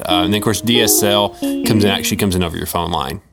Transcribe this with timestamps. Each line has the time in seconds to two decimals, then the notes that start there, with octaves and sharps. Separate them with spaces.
0.11 D#4
0.75 G#4
0.86 F#4
0.98 F4
1.42 C#4
1.64 A#3
1.76 G#3
1.88 A#3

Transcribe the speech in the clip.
Uh, and then of course DSL comes in actually comes in over your phone line.